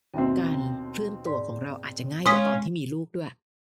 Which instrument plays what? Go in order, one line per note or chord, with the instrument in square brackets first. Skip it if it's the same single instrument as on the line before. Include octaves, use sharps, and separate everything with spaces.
[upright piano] D#2 B2 C4 [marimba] C#4 E5
[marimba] G#2 D5 C6
[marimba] G#3 [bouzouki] C#4 F4 [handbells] C6 D#6 B6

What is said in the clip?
การเคลื่อนตัวของเราอาจจะง่ายกว่าตอนที่มีลูกด้วย